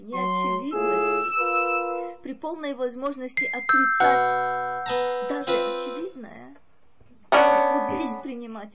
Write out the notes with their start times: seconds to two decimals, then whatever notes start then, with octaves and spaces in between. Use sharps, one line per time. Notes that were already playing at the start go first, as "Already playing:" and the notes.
0.14 F#3 C6
0.74 A2 F4 G#4 E6
1.39 F4 A#4 B4
3.37 C7
3.69 E6 G6
4.00 B2 F#5
4.86 B3 A5 A#5
5.47 C4 F4 B4
7.32 B3 C#4 D4 C#5